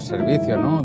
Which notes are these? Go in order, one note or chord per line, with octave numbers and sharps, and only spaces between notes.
F4
F#2 D#3 G#3 E4
D#4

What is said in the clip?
servicio, ¿no?